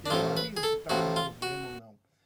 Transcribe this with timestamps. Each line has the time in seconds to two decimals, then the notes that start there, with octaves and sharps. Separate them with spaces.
0.06 D4
0.10 A1 A2 F3 F4
0.37 B4
0.57 G#4
0.63 A4
0.89 A1 A2 F3 F#4
1.16 F4
1.42 F#4